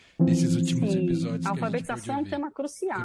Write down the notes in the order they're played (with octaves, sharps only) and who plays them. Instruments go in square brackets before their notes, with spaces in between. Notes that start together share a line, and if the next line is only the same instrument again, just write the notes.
[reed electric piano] E3 F3 C4